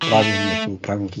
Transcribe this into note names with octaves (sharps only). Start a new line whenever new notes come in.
E3
C#3
A3